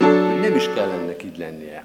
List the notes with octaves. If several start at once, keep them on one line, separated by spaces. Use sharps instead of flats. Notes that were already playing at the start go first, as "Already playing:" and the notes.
F#3 D4 A4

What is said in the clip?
hogy nem is kell ennek így lennie.